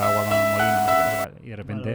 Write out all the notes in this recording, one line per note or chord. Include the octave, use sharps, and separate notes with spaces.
E5 E6
E5 E6
F#5 F#6
E5 E6